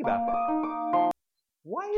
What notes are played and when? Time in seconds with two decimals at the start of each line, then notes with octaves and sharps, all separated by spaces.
0.04 A#3 D6
0.28 D6
0.34 D#6
0.48 D#4
0.63 D6
0.93 F3 C6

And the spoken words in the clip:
about that. Why